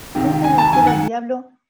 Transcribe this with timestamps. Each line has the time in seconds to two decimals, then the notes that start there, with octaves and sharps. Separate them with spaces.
0.14 C#2 C3 D#3
0.44 G#5
0.58 A5
0.72 F#2 D#3 G#5
0.87 F#5